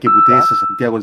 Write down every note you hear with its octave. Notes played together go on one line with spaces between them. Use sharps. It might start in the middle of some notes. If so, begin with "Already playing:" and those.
E6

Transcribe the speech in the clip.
que putees a Santiago en